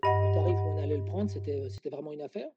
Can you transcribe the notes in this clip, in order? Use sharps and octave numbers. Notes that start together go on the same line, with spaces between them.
G2 D#5 F#5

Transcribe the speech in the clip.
au tarif où on allait le prendre, c'était, vraiment une affaire.